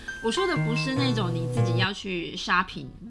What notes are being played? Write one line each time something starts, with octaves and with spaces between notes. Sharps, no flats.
G6
C6
D#3
E7
B2
A#2